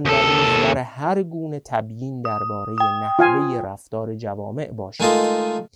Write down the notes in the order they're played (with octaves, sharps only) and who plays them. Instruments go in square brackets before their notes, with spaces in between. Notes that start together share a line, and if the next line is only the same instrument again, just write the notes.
[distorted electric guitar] D#2 A4
[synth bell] D#6
G5 D#6
[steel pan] F4 F5 G#5
[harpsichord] D#3 G#3 A3 F4 D#5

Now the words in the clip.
در محور هر گونه تبیین درباره نحوه رفتار جوامع باشد.